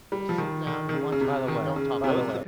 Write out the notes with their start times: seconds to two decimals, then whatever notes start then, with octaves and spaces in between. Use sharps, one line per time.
0.12 G3
0.29 F3
0.38 D#3
0.67 D#3
0.89 D#3
0.94 C#3
1.12 C#3
1.21 C3
1.48 D#3
1.76 C#3
2.04 C3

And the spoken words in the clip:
Just sit down and watch By TV the and don't talk. by Those the are the way, each other.